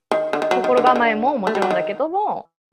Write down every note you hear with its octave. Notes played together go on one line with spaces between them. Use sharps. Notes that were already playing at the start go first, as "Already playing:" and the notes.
D#3
D3
D#3
F#3
D#3
D3
D#3
D3
A3
G3
F#3
D#3